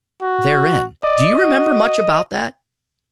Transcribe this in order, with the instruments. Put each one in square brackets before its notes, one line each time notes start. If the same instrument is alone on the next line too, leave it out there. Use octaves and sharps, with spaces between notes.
[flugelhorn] F#4
[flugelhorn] D5 [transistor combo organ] D#5
[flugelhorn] F#4